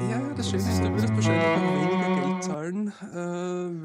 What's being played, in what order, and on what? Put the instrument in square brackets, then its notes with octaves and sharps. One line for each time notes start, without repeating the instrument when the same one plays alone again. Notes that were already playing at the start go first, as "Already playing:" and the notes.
Already playing: [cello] B2
G2
F#2
A2
E3
F#3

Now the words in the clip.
Ja, das so, Schöne das ist, so, du würdest wahrscheinlich auch weniger Geld zahlen, äh,